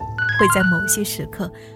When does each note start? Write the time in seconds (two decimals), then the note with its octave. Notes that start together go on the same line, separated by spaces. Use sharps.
0.18 F#6
0.29 G#6
0.39 C6
0.50 F6
0.60 F#6